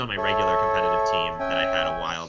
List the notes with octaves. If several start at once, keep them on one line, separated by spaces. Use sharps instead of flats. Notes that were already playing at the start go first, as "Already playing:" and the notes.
A4 C#5 E5
C#4 E5 G5 G#5